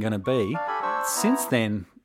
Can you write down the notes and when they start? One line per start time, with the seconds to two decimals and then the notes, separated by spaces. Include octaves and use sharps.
0.24 C#6
0.54 D4 D5 F5
0.68 G4 A4 G#5 B5
0.83 D4 C5 C#6 E6
1.16 B3 E4 A#5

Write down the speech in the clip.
going to be, since then,